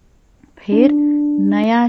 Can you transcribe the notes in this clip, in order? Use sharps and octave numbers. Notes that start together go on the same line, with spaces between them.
D4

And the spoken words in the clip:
फिर नया